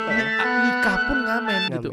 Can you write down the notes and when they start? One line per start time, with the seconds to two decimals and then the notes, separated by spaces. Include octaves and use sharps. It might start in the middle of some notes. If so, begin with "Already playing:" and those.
Already playing: A3
0.10 B6
0.18 A6
0.44 B3 F#6
0.94 A3
1.45 A5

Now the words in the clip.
Ni- nikah pun ngamen, gitu.